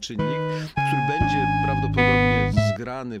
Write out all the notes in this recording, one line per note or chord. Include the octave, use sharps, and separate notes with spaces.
D#3 B4
C#3 G#5
G#1 C#4 D4
B3
G#2 E5